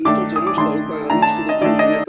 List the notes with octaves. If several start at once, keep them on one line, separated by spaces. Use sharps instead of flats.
D#3 A3 D4 D6
D#6
D6
D#3 A3 D4 C6
D#3 A3 D4 A#5
A5
D#5
D#3 A3 D4 D5
D#5